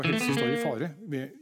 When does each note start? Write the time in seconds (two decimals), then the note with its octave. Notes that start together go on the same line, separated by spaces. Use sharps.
0.05 E3
0.13 A3
0.21 B3
0.29 C#3
0.37 A#3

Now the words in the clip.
og helse står i fare, ved